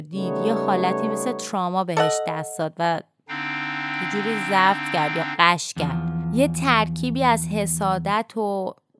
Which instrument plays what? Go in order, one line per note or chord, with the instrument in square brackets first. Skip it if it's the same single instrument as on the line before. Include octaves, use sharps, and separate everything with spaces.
[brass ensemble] C#3 G3 A3 B3 D#4 C#5
[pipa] A4 D#5 F#5
[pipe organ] D3 C4 D4 D#4 F5 G5
[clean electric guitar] E2 F3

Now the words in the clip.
دید یه حالتی مثل تراما بهش دست داد و یه جوری ضعف کرد یا قش کرد. یه ترکیبی از حسادت و